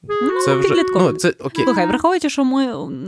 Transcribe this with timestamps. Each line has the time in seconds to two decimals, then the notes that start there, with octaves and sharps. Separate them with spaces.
0.09 G#4
0.30 F#4
1.54 E4
1.75 D#4